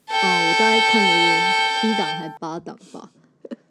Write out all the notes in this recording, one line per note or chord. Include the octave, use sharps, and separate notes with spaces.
A4 G5